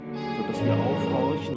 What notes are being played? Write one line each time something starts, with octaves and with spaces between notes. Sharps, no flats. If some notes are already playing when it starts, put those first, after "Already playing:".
Already playing: D#2 D3 F#3
G#4
A1 G2 E3 G#3 C#4 A#4